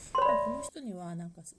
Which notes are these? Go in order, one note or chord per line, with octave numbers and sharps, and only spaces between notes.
C#5 D5 E5 B5 C6